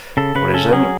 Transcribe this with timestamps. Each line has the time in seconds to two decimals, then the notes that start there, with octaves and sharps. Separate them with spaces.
0.17 C#3 A4
0.35 C#3 B4
0.54 C#4 A4
0.73 F#3 G#4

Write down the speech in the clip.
pour les jeunes.